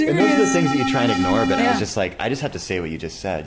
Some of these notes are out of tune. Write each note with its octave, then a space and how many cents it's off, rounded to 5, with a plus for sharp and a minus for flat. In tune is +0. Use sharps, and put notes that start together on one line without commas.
C4 +35